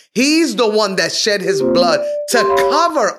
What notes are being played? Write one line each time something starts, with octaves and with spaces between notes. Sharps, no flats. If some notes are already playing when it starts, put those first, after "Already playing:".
G4
A#3 C4 F4 C5
D5
G4 C6
G4 C#5 F5 B5
C6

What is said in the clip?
He's the one that shed his blood to cover